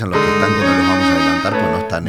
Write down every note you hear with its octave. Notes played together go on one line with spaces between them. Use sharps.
D3 G#3 D#4
C#4 C#5
A3 A4 B4 C#5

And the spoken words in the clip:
en los que están, que no los vamos a adelantar, pues no están